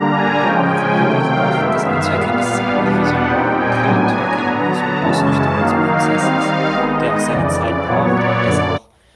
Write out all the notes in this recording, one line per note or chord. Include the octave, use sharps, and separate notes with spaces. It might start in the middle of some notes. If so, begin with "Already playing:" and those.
Already playing: D3 G3 A#3 D4 A#5
G#5
C#3 F3 G#3 C#4 G5
G#5
C3 D#3 F#3 A3 G5
F5
F#2 D#3 G#3 B3 E5
F5
A#2 G3 B3
E2 B2 G3 B3 D4
F#5
A#2 G3 C4 D#4 G5
G#5
A2 F#3 B3 D4
A#5
D3 F#3 B3
A5
F#2 C#3 E3 G#3 C#4
D#3 F#3 A#3 D#4 F5
D#3 G3 C4 D#4
D#3 G#3 B3 D#4 D#5
F2 C#3 E3 D5
A#2 F#3 B3 C#5
D5
F#2 D3 D5